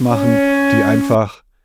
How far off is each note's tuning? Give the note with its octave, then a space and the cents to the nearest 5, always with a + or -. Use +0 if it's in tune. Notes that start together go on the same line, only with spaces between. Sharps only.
C#4 +10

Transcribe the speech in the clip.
machen, die einfach,